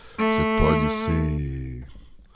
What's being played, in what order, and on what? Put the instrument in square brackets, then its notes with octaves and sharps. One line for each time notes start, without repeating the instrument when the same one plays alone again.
[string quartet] A3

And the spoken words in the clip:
Você pode ser